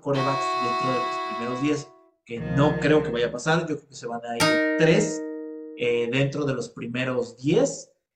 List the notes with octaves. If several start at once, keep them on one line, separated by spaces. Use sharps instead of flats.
E4 F#4
C#2 D#3 F3
D#4 A#4